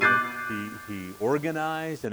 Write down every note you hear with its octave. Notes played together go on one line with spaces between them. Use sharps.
D6 F#6 G6 A6 C7 D#7